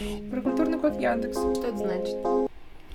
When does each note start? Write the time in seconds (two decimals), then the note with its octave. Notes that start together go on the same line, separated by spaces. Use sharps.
0.01 G#3
0.45 C4 F4 G#4 C5
0.90 G#3
1.36 C4 F4 G#4 C5
1.80 G#3
2.25 C4 F4 G#4 C5